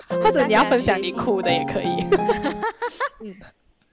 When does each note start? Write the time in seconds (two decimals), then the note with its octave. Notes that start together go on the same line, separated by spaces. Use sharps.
0.10 F3 C5
0.45 C4
0.80 G3
1.14 A#3
1.43 F5
1.49 C#3 G5
1.84 F3 G5
2.18 G#3 G#5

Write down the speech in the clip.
或者你要分享你哭的也可以。嗯。